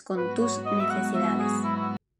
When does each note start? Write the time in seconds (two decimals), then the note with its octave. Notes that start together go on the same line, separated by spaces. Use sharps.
0.17 G#2 F#3 B3 F#4 B4
0.41 C#5
0.66 D#5
0.80 E5
0.90 F#5
1.15 E5
1.39 G#4
1.64 E4
1.76 E4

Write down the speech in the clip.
con tus necesidades.